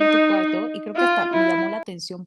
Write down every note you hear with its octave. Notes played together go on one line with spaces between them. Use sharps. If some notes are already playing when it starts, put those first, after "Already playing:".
Already playing: D#4
F4
E4